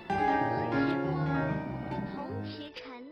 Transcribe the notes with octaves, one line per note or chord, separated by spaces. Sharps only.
G3 G4
G#4
C#4 D#4 G4
A#2
A#2
C#3 C#4 F4
F3
D#2
D#2
C#4
C3 D#4
G3
C2
C2
G3
C4
G#2